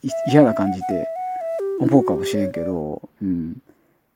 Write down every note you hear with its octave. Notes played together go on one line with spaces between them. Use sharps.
E5
F#5
E5
F#5
F#5
E5
F#5
E5
G4
E4
F#4
G4
C#5
D5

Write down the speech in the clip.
嫌な感じって思うかもしれんけど、うん。